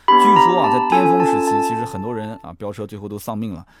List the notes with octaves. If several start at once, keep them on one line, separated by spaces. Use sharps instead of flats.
B3 D4 G4 B5
A#5
A5
C#4 F4 A4 G#5
A5
A5